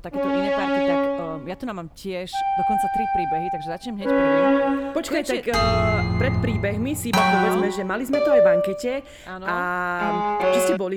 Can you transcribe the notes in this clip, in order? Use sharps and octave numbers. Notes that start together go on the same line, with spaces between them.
C#4
G5
C#4 B4
G1 F2 A2 G#4 C7
F#3 G5 B5 C#6
D5
G#3
F#3